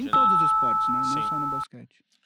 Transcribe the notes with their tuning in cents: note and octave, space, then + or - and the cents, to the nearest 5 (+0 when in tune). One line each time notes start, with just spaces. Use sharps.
A5 -25 E6 -10